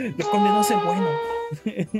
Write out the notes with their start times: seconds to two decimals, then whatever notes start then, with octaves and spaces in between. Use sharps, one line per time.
0.24 G#4
0.99 A#4